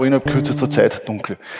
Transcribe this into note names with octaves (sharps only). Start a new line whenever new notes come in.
D3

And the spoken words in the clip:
wo innerhalb kürzester Zeit dunkel.